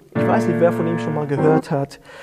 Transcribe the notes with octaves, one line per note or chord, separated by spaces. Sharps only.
A#2 A3 D4
A2 F#3 C4 G4 C5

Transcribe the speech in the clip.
Ich weiß nicht, wer von ihm schon mal gehört hat.